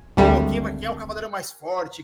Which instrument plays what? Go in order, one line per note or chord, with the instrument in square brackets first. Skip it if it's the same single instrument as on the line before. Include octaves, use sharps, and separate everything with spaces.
[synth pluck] G#1 D2 G3